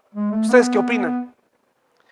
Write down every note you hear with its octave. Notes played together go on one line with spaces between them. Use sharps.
G#3
A3
B3
B3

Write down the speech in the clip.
¿Ustedes qué opinan?